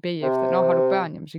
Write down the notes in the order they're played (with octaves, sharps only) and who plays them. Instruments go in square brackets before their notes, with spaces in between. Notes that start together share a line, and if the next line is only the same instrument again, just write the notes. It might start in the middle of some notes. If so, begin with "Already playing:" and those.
[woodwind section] C3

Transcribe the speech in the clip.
bagefter, Nå, har du børn? Jamen, så